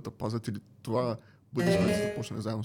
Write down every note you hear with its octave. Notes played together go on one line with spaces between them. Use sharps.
F3
G3
F#2
A2
G#3